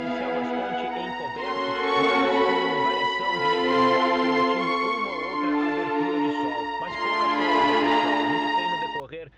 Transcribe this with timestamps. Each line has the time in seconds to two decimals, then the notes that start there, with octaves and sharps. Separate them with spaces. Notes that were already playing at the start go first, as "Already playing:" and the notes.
Already playing: B3 E4 G#4 F5
0.46 F#5
0.93 A#5
1.39 A#3 C#4 F#4 A4 C6
1.85 C#6
2.31 B5
2.78 B5
3.23 C4 F4 A4 B5
3.69 C6
4.15 C6
4.61 C#6
5.07 D4 F4 A4 C6
5.53 A5
6.00 A#5
6.91 A3 D4 F4 G#4 C6
7.37 B5
7.84 A#5
8.30 A#5